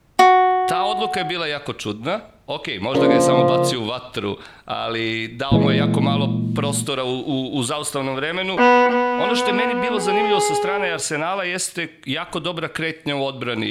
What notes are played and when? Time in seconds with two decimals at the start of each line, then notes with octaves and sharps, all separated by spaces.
0.19 F#4
2.95 C#3 F3 A#3 D4
5.51 A#2 E3 G#3
8.58 B3
8.92 B3
10.01 G#4